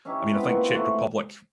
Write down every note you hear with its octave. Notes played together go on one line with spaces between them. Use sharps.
C#4 D#4 E4 G4
B3 C4 F#4 B4
A#2
A3 D#4 E4 F#4